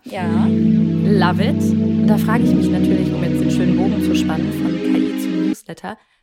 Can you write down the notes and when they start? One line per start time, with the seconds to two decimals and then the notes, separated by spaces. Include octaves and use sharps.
0.13 G2 E3 A3
2.29 F2 D3 F#3 B3 D#4
4.46 G3 C4 D#4 G#4